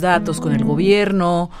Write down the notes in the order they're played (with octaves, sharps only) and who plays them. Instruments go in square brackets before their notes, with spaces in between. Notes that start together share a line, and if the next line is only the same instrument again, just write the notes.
[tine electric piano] E3 [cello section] G#3
[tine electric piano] B3
[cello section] A3
[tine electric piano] G#3